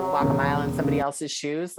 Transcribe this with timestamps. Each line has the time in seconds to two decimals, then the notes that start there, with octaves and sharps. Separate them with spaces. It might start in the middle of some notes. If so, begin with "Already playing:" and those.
Already playing: F#3
0.20 E1 D#2 C#3
0.81 C#3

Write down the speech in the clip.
Walk a mile in somebody else's shoes.